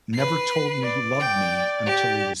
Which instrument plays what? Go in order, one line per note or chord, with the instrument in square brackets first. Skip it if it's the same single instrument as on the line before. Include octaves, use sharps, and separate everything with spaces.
[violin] B4 C7
[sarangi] D5
[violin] G5
G4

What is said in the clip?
never told me he loved me until he was